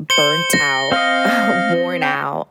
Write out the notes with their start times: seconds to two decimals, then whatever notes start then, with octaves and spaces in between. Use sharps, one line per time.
0.10 C5 C#7 G7
0.53 A#6
0.92 C4 D#5 F5
2.02 G5